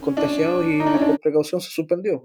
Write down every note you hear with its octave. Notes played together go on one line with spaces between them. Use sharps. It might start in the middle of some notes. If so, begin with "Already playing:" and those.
Already playing: C#4
D4
D#4
D4
C#4
D4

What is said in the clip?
contagiados y por precaución se suspendió.